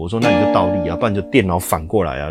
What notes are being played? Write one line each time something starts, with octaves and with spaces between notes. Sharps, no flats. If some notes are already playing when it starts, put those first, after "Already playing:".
A#3 D4 G#5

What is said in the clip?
我说，那你就倒立啊，不然就电脑反过来啊。